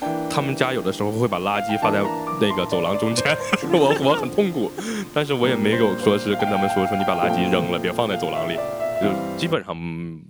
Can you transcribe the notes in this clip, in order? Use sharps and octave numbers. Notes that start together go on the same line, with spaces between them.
E3 A#3 D4 G5
F5
G5
E3 A#3 D4 A5
A#5
D6
C6
D5
D5
C5
C5
D3 F3 C4
A#2 G3 D4 A#4
C5
C5
F5
G5
F5
G5
F5
G5
F5
G5
F5
G5
F5
G5
A#2 F3 A3 C4 F5
G5
F5
F5
E5
E5
D5
E5
E5
E3 G3 C4 F5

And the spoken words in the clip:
他们家有的时候会把垃圾放在那个走廊中间，我我很痛苦，但是我也没有说是跟他们说说你把垃圾扔了，别放在走廊里，就是基本上